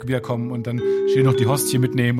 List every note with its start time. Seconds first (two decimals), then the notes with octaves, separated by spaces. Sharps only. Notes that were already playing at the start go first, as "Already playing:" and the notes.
Already playing: A4
0.22 G#3 C#4 E4
0.78 G#3 C#4 E4 G4
0.97 G4
1.16 G4
1.34 G3 A#3 D#4 F#4